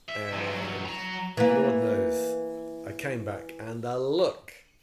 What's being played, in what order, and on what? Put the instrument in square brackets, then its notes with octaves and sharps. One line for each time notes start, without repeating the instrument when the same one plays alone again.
[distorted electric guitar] E5
E2 F3
E2 F#3
F#3 A#5
[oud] E3 A#3